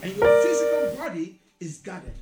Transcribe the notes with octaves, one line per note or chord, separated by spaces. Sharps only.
A#4 D5